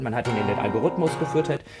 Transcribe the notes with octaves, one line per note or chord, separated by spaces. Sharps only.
B2 G3 C4 A#4
C#3 F3 G#3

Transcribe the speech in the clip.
man hat ihn in den Algorithmus gefüttert,